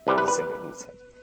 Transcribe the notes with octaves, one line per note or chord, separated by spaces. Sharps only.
C2 C3 G3 B4
B4
B4